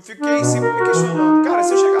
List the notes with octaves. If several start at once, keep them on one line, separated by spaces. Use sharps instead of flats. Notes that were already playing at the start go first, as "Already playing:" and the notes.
D4
B2
A#4
F#4
E3
D#4
F4
G4